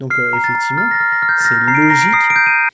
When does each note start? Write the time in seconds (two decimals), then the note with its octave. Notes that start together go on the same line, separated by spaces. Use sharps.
0.10 F6 C7
0.33 A#5
0.44 A6
0.55 A#5
0.78 F6 A6
0.91 A#6
0.94 A6
1.00 F6
1.12 A#6
1.22 F6
1.29 G6
1.40 A6
1.45 F6 A#6
1.67 A#5 C7
1.75 D7
1.82 C7
1.90 A#5 A#6
2.02 D7
2.13 D#6 C7
2.30 D7
2.36 G6
2.47 D#7